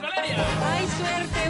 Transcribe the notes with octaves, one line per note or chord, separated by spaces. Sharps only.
C#4 D#4
C#4 D#4
C4 D4